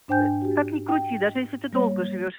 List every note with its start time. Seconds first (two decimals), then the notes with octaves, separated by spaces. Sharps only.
0.08 G#2 D4 C5 G5 G#5 G6
0.42 F#4 G4
0.88 G5
1.73 G3 A#3 C#5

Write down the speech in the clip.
э, как ни крути, даже если ты долго живешь